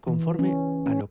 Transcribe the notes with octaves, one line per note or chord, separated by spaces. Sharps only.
E3
C#4
C#4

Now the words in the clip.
conforme a lo